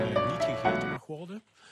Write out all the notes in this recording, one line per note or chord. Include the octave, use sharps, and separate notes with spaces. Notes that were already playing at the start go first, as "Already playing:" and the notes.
Already playing: C#2 B2 F#3 A3 C#5
D5
E5
C#2 B2 F#3 A3 F#5